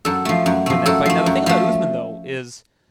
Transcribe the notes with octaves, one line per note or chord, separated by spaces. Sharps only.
F#2 A4
F3 A3
F#2
F3 A3
F#2 A4
F3 A3
F#2
F3 A3